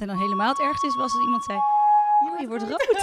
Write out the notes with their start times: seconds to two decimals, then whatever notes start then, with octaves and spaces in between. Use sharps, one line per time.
0.14 C#6
1.54 G#5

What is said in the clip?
En dan helemaal het ergste is, was als iemand zei... Je oh, je wordt rood.